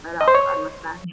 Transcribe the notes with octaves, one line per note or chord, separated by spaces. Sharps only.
D#5
C5
C#5